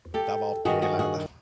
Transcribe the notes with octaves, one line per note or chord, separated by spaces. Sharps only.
G4 A4
G2 D#3 F#4 G#4
F#4 G#4
F#4 G#4